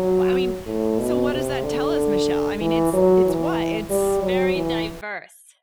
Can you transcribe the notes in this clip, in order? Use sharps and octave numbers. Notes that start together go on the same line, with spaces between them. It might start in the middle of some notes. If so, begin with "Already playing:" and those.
Already playing: F#3
A2
B2
C3
D3
E3
F#3
E3
G3
F#3
E3